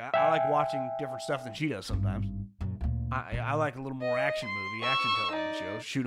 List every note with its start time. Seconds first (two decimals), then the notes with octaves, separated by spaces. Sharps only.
0.14 E5 G5 G#5
1.89 G#1 G2
2.61 F#2 A#2
2.81 D2 A#2
3.32 A#2 D3
4.01 D#5
4.44 C6
4.81 C#6 E6
5.31 D#4 D5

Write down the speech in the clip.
I, I like watching different stuff than she does sometimes. I, I like a little more action movie, action television shows, shoot